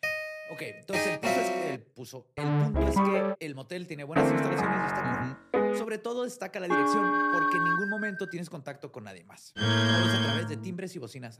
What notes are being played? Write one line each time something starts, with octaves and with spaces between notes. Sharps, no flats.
D#5
D#4 G4 G#4 D#5
F#3 G3 C4 F4 E5
D3
C#2 C4 E4 G#4
G3 B5 C#6 D#6
A4 C#5 D5
D3 E3 A3 A#3 C4 D4
F#1 F#2
G#3 B3
D4 G#4 C#6 G6
A2 A#3 G6 G#6